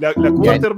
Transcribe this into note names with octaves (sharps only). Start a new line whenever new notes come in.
F2 E4
C#3